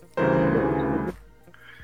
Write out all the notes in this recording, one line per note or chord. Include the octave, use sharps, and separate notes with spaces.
D2 C#3 E3 G3 A#4 C5
D2 C#3 E3 G3